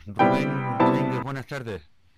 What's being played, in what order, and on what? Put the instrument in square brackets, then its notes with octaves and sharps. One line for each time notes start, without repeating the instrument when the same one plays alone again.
[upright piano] C3 G3 B3 E4 G5
C3 G3 B3 E4 A5